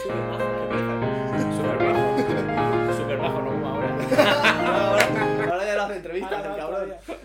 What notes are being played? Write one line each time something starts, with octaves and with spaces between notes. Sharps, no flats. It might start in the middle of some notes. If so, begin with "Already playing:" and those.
Already playing: C5
A#2 G#3
A#2 G#3 C5
A#2 A#3
C3 G#3
G#2 D#3 G#3
A#2 G#3 C5
F4 F5
C3 G#3 G#4 G#5
G#2 D#3 A#3
F5
A#2 G#3 G#4 G#5
F4 F5
A#2 G#3 C5
C3 G#3 A#4
G#2 D#3 A#3
A#4
C3 D#3 A#3 C5
A#2 G#3
A#2 F3 A#3 D#4 D#5
F4 F5
A#2 G#3 D#4 D#5
C5
C3 D#3 G#3 C5
G#4 G#5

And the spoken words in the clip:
Súper majo, Qué eh. pereza, ¿eh? Súper bajo. Súper bajo, no como ahora. ahora, ahora ya no hace entrevistas, el cabrón.